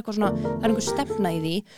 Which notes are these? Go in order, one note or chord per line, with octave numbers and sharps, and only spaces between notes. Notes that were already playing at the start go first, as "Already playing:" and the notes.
E2 D3 F3 A3 A#4 D5
A#4 D5
A4 C5
G4 A#4
A4